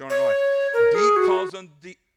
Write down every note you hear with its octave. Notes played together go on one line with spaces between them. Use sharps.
C#5
A#4
G#4
F#4